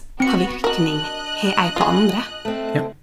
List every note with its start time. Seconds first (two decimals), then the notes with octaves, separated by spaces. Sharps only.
0.20 B3 C4 F#4 C#7
0.64 D4 F#4 A#4 D#5 F#6
1.76 F4 G#4
2.45 A3 C4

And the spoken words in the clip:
hva virkning har jeg på andre. Ja.